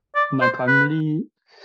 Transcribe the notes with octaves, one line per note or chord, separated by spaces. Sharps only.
D5
C5
B4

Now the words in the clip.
my primary,